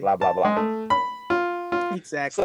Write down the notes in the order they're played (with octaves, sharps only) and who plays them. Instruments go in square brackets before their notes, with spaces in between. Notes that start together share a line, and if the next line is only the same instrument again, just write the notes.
[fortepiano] A5
G#3
A3
B5
F4
F4